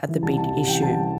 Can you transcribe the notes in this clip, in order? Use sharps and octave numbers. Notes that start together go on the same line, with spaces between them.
E3
C2 A5
C3 A5
C2
E3 G5
C2 A5